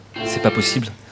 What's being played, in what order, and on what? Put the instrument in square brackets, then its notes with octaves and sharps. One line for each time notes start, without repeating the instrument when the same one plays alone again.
[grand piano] A2 A3 F4 [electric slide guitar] C4
[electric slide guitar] G3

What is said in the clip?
C'est pas possible.